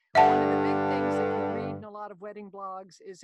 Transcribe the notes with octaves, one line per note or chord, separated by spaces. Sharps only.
G2 D3 E5 F#5 A5